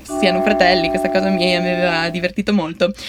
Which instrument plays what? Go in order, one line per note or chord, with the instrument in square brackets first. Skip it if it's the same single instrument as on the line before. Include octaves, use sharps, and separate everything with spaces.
[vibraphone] D4 F#4 E5 G5 C#6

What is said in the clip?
siano fratelli. Questa cosa mi aveva divertito molto.